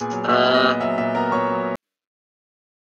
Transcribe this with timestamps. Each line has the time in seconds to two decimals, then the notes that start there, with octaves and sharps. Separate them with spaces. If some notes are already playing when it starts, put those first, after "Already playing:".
Already playing: A#2 B3 G#4 G#5
0.12 F#3
0.28 A#2 E5
0.46 B3
0.54 D#5
0.64 A#2
0.81 F#3 E5
0.98 A#2 E5
1.15 B3 A#4 A#5
1.32 A#2 C#5 C#6
1.50 F#3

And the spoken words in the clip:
uh,